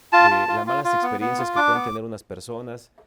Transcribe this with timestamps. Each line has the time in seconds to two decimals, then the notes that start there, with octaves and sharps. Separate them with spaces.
0.12 F4 A5
0.31 F4
0.48 F4
0.67 F4
0.84 F4
1.02 B3
1.21 B3
1.38 F4
1.56 D4 D6
1.74 B3